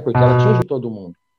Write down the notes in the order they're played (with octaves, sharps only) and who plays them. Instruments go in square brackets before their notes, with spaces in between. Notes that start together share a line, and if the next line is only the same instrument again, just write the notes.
[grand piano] B2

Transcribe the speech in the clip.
Porque ela atinge todo mundo.